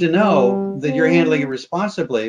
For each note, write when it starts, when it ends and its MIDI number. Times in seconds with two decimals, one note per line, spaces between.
0.16 0.74 55
0.85 1.48 60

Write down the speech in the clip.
to know that you're handling it responsibly.